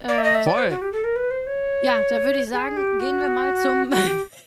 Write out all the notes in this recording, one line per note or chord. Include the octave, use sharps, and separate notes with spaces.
D5
E5
D#5
E5
D5
C5
F#4
G4
A4
A#4
B4
C5
C#5
G#4
G4
F#4
F#4
G4